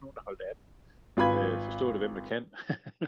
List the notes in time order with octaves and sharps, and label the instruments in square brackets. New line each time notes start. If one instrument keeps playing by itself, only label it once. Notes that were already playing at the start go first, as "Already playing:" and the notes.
[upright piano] G#1 F4 B4 B5 G#6